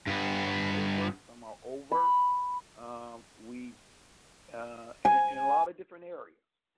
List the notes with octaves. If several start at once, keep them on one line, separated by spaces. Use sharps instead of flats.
G2 B3
B5
G#5